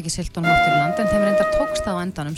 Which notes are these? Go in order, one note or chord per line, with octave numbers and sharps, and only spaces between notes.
F5
D#5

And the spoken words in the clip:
ekki silt honum aftur í land en þeim reyndar tókst það á endanum